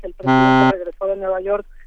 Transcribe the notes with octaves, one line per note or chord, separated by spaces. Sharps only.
C3